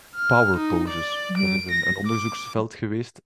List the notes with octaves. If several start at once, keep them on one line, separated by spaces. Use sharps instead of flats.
F6
D#4
D5
D7
A#6
D6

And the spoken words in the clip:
power poses, dat mhm. is een, een onderzoeksveld geweest.